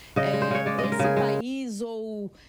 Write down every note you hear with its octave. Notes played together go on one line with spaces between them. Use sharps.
C#3 D#5
G#3
C5
C#3 C#5
G#3 D5
D#5
G#3
A#4
C#3 G#4
G#3